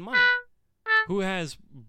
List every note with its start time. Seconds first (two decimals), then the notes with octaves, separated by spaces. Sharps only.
0.14 B4
0.88 A4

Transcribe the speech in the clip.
money. Who has